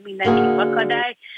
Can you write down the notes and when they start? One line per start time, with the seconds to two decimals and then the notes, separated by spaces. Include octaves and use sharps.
0.25 D3 A#3 F#4 G#4